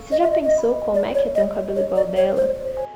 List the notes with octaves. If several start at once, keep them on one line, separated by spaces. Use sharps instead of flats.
D#5
E5
D#5
D#5
D5
C#5
D#5
C#5
D5
C#5
C5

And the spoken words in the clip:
você já pensou como é que é ter um cabelo igual dela?